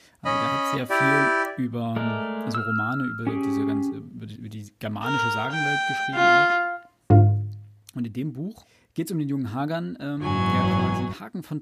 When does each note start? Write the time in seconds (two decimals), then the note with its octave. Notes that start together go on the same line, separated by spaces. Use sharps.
0.25 C#4 D#5 B5
0.90 E4 G4 D5
1.96 G#3 A3 A#4 D5
2.55 E6 F6
3.27 C#4 G4 G#4
5.03 A#4
5.52 G5
6.14 F4
7.10 G#2 D3 F4
10.20 F#1 G#2 E3 F#3 G#5